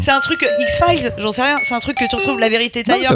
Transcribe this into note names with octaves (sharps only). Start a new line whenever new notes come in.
F6
D5
A#6
C#7
G5
G4